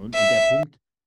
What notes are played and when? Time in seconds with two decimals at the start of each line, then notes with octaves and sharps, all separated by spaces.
0.14 E5